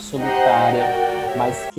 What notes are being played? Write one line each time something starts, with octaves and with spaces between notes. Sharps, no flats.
D#4 G4 C5 D#5 F#5
F#4 A#4 D5 G5
G4 A#4 C#5 E5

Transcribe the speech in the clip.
solitária, mas que